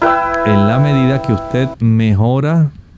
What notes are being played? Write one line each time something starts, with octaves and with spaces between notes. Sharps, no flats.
E4 B4 G5 E6